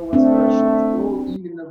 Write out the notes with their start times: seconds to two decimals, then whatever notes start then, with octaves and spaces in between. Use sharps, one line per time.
0.13 A3 C4 D4 E5